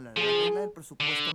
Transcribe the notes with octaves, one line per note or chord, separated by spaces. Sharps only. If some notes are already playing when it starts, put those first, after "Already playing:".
F3 G#4
D3